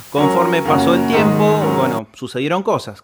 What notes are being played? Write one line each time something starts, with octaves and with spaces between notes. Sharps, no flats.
F#3 C#4 A#4
F#2 C#3 A#3 C#4 F#4
G#2 D#3 G#3
F#3 C#4 A#4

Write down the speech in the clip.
Conforme pasó el tiempo, bueno, sucedieron cosas.